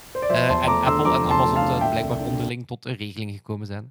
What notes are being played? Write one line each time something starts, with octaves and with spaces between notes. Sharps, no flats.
C5
D5
F3 C5 E5
E2 A5 C6
A3 A#5 D6
D3 C6 E6
F3 A#5 D6
E2
A5 C6
A3
F5 A5
D3
A3 E5 G5
C2
D4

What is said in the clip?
En Apple en Amazon zouden blijkbaar onderling tot een regeling gekomen zijn.